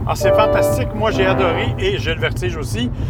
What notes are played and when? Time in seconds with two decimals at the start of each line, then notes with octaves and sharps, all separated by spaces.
0.22 D4 E4 F#4 G4 A4 D5
1.10 E2 C3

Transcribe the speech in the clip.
Ah, c'est fantastique. Moi, j'ai adoré et j'ai le vertige aussi.